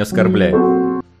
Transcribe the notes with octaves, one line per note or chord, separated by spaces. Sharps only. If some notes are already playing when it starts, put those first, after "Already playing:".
F#3
C4 F#4 A4 C5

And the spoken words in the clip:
оскорбляет?